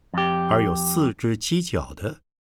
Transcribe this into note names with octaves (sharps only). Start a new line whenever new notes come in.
F2 G4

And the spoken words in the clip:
而有四只犄角的。